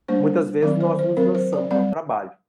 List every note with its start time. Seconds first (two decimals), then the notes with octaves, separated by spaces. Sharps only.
0.08 G3 A#3 D4 C5
0.62 D#3 F#3 C4 D5
0.80 C5
0.99 C5
1.17 F#3 C4 A#4
1.35 C5
1.53 D5
1.71 G3 C4 D5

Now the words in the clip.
muitas vezes nós nos lançamos ao trabalho.